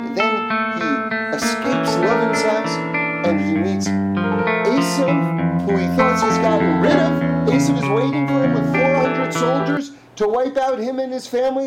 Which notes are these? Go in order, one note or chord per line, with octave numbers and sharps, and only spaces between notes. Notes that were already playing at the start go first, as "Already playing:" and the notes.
Already playing: A#3
A4
A3
A3
A3
A3 A#3
C#4
E3
A4
A3
A#4
D4 A4
E3
D4
G2
G2
G2
F3
A#4
A4
A#4
A3
F3
E3
F2
F2
A3 A4
A4
F2
E4
F2
D4
E2 C#4
E2
C#3
C#3
C#3
C#4
E2
D4 G4
A4
E3
A4
E3
E4
G4